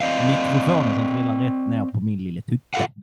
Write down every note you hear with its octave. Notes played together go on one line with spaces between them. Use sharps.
C4 D5 D#5 F5
F4 A4 F5 F#5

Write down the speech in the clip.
mikrofonen som trillade rätt ner på min lilla tutte.